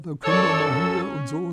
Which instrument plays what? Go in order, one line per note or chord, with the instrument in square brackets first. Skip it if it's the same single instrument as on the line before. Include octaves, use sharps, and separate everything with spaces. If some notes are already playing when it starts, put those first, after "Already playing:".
[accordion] F#2 A4 E6 [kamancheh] C#5 D5
[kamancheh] C#4